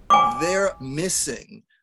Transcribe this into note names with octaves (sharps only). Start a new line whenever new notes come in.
G#5 D6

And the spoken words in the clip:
they're missing